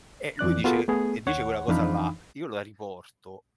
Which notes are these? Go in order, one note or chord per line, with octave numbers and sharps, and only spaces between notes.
F2 E3 D5 F#6
B3 F4 F#4 G#4 A4 B4
A3 B3 G#4
D#2 C#5 F#5
F2 E3 D4 D#4 F5 B5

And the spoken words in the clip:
E lui dice, e dice quella cosa là, io la riporto.